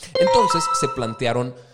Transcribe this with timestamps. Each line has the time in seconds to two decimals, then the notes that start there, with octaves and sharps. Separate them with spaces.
0.15 C5
0.27 A#5
0.39 B5
0.50 E6